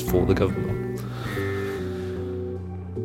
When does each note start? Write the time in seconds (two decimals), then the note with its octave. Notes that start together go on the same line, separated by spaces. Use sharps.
0.07 B1
0.49 G3
1.25 G2